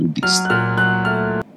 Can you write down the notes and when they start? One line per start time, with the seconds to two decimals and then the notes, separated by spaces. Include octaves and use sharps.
0.23 F#3 F6
0.45 F#6
0.50 A#2 F6
0.77 F#3 F#6
1.05 A3 F6